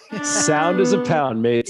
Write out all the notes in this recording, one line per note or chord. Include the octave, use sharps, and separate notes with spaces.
D4
B3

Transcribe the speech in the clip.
Sound is a pound, mate.